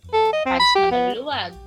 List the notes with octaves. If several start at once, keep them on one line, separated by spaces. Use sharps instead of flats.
A4
D#5
C4
B5
G4
B3